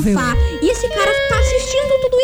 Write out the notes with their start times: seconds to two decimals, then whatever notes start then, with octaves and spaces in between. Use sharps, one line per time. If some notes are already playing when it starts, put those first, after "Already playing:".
0.19 C#5
0.26 C5
0.33 A#4
0.90 D#5
0.99 C#5
1.32 C5
1.66 C5